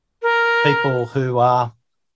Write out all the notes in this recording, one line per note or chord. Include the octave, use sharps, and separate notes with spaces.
A#4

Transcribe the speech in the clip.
people who are